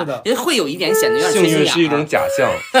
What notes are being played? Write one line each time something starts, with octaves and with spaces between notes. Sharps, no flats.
A4
C#5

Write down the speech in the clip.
是的也会有一点显得有点幸缺心眼运是一种儿假象，